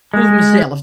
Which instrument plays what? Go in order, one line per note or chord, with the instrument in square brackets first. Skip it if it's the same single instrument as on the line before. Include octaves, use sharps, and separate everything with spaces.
[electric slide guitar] G#3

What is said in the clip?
Voor mezelf